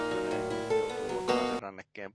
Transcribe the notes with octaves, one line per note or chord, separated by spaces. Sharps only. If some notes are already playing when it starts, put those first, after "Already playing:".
Already playing: A#2 A#3 D#4
F#3
A2
E4
A4
B3
F#3
B2 A#3 B3